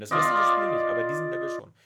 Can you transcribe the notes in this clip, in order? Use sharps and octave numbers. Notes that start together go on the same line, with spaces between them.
F4 D5 D#5